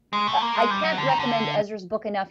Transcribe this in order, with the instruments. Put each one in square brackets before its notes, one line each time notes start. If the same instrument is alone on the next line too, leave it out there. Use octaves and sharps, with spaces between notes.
[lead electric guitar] G#3
A3
A#3
G#3
G3
F#3
D3
D#3
D3